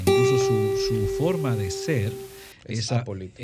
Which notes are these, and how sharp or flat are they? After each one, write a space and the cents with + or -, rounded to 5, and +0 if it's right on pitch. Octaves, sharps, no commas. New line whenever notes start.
G4 -10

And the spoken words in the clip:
Incluso su, su forma de ser Es a- apolítica.